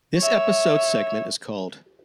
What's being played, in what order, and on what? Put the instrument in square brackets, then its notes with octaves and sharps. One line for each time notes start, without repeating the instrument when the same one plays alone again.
[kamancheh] C#5 E5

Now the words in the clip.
This episode segment is called